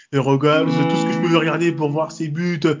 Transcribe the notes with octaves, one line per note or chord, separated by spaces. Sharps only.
C#4
E3 B3
A3
E4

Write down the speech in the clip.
Eurogoals, c'est tout ce que je pouvais regarder pour voir ses buts.